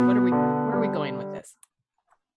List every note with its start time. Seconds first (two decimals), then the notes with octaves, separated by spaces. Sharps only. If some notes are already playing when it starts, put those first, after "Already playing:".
Already playing: B2 B3
0.32 D3
0.73 G3